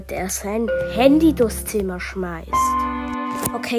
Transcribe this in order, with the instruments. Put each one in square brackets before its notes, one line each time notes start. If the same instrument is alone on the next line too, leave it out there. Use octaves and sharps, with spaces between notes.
[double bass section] C#2 C3 F3 [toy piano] C5
[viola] B3 D4 [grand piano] C6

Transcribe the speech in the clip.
der sein Handy durchs Zimmer schmeißt. Okay,